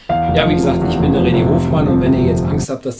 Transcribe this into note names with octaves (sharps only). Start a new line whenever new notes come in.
E2 F5
F1
F3
C3
E2
F1
F3
C3
F2
G1
F3
C3
F2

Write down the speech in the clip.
Ja, wie gesagt, ich bin der René Hofmann und wenn ihr jetzt Angst habt, dass